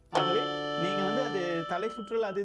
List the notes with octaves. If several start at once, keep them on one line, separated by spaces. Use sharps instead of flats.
D3 F3 F#3 D5 E6 F#7 G7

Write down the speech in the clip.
ஆகவே நீங்கள் வந்து அது தலை சுற்றல் அது